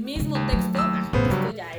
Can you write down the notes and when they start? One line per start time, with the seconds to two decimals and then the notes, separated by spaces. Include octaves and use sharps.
0.16 C#3 G#3
0.35 D#2
0.52 F#3 A3
0.74 D#2 E6
1.13 A1 C#3 B3 C5
1.30 G2 C#3 F#3 G3